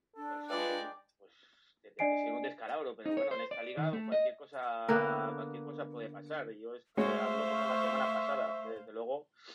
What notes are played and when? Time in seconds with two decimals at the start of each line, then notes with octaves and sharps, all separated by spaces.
0.16 D4 A4
0.49 G#3 F4 B4 D5 G5
1.99 D4 D5 D#5 G#5 C7 D7
3.06 D#4
3.17 C#5
3.31 C5
3.51 D5
3.77 D#3
3.93 A3
4.12 D#5
4.88 D3 A#3 B3 A#4
6.97 G#3 A3 F#4 C5 C#5 E5 F5 C#6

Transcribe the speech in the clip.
pues hombre, pues tendría que ser un descalabro, pero bueno, en esta liga cualquier cosa, cualquier cosa puede pasar. Yo es que hablo como la semana pasada, desde luego,